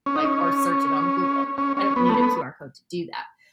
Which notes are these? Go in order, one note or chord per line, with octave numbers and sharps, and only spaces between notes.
C#4
D#4
C#4
C#4
C#4
B3
A3
B3